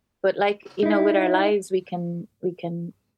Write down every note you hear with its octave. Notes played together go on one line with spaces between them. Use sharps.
D#4 E4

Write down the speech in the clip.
but like you know with our lives we can we can